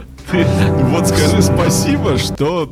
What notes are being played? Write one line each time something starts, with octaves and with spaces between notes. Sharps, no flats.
A#1 F#2 D3 E3 G3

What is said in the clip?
Ты Вот скажи спасибо, что...